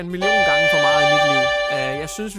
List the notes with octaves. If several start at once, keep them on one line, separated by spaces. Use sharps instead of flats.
D5 G5